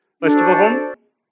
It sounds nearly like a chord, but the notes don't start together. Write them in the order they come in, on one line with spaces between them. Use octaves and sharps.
D4 A4 F#4 C5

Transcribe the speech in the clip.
Weißt du warum?